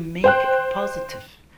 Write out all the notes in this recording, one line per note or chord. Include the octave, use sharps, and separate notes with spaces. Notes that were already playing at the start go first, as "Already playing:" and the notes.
C5 G5 F#6